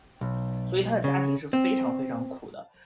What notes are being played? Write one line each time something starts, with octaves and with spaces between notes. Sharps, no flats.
B1
C#3
C4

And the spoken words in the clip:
所以他的家庭是非常非常苦的。